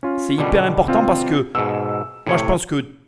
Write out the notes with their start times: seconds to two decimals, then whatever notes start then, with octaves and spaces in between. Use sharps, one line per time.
0.03 C#4 F4
0.38 B2 D3 G3
0.88 C4 F4
1.55 G#2 B2 E6
2.26 A2 C3 C#5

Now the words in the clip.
c'est hyper important parce que moi, je pense que,